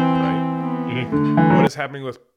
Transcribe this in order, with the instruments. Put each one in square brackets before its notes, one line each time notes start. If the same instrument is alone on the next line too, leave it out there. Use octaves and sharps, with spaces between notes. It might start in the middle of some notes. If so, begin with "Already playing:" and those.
Already playing: [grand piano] E3 [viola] C4
[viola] B3
[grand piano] D3 [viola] A3
[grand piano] E3
F#3